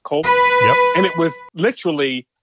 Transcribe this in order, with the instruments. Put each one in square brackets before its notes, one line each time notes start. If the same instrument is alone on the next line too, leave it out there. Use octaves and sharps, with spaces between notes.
[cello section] B4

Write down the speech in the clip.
Colts. Yep. And it was literally,